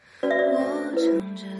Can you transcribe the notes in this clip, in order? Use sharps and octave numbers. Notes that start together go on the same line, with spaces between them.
C#4 F#4 B4 D5
E5
D5
E4 B4